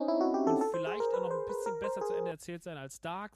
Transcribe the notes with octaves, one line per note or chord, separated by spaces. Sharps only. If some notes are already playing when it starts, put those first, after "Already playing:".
Already playing: C4 C#4 D#4
E4
F#4
G4
A4
A4
C5
G#4
A#4
B4
C5
B4
A#4
C5
G#4